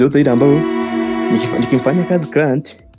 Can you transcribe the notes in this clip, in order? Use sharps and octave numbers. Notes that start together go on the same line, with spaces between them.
A#3 E4 F#4